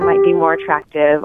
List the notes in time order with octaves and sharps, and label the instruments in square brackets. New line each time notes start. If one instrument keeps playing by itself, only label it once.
[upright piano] G4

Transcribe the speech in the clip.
might be more attractive,